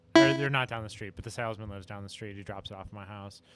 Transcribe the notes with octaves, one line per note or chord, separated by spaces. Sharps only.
E4